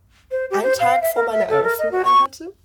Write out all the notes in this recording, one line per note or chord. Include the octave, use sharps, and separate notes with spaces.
C5
G4
C5
F5
E5
A#4
E5
A4
A#4
D#5
F#4
C#6